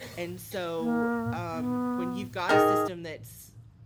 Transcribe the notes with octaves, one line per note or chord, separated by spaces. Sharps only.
A#3
B3
D#3 G#4 A#4